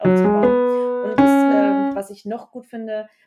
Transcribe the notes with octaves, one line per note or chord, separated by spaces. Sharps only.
F#3
G#3
B3
C#4